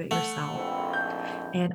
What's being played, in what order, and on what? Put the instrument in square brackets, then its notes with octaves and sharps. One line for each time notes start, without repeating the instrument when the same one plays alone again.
[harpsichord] A3 [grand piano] F#5
[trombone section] A#1 F2 G#2 [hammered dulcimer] C4 E4 B4
[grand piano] G6